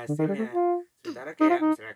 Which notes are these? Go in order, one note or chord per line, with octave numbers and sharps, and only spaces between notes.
D3
D#3
G3
A3
F4
D#4
F4
D#4